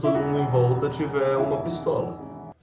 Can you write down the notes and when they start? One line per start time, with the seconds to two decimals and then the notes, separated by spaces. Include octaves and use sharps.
0.04 E4
0.15 E1 F#4
0.35 E2
0.56 E2
0.76 E1
0.97 E1
1.17 E1
1.38 E1 E4
1.58 D#3
1.68 F#4
1.79 E1
1.99 E2
2.19 E1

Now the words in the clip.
todo mundo em volta tiver uma pistola.